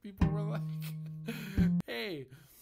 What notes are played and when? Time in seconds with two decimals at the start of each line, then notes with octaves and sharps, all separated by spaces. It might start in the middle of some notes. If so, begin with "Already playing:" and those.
0.21 D#3
1.57 F3